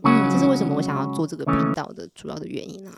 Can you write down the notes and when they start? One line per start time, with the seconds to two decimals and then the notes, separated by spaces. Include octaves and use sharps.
0.04 C#2 C#3 F#3 C#4 F#4
1.46 D#2 C#3 E3 A3 C#4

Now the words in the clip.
嗯这是为什么嗯我想要做这个频道的主要的原因啊。